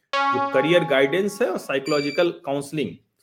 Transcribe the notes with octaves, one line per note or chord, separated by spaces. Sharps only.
C#4
D7